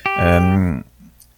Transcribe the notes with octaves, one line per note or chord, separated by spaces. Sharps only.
G4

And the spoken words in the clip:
euh,